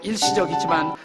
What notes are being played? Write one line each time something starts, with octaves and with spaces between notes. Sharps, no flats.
C#3 G3 D4 F#5 A5
F#5 A5
G5 B5